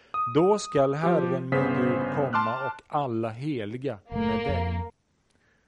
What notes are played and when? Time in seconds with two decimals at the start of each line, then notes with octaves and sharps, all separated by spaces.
0.14 D#6
1.03 F3 G4
1.52 G1 C#3 B3 C5 B6
2.33 A5 C6 D6 F6 F#6
4.12 F#1 A3 A#3
4.49 F2